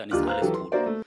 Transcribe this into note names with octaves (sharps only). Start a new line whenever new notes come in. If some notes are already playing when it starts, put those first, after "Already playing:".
D#2 D3 G3 F4 D6 F#6
B4 C5 F5 A#5 F#6
D#3 E3 F#3 G4 A4
C6
A#3 F#4 C5 D5 E5
A3